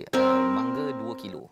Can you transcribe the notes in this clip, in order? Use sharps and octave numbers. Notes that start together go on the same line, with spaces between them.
C4 A#4